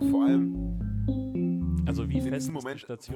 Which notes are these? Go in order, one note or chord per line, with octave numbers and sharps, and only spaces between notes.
C#4
F3
G#1
G#2
C4
F3
D#2
C#3
C4